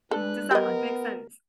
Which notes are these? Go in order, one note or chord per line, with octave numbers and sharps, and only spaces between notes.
D4 A4 B4 F#6
B3 G4 A#4 D#5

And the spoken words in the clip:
Mm. Does that mm. make sense?